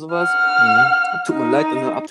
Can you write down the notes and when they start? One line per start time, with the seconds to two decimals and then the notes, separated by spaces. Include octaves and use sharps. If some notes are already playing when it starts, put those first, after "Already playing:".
0.13 F#5 F6
1.30 D#4